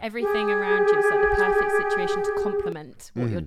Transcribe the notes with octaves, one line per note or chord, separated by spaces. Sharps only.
G4 G#4